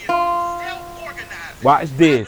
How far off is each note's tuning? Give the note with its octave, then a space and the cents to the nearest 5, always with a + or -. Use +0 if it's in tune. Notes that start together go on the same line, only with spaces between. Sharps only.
F4 -15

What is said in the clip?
Important thing is self-organizing. Watch this.